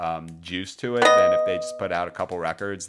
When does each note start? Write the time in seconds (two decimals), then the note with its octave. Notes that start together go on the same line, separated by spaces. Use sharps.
1.02 B3 D#5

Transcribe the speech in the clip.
um, juice to it than if they just put out a couple records